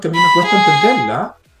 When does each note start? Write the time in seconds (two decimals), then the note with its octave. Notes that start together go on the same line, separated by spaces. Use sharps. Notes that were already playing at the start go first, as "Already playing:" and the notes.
0.15 B5
0.45 G#4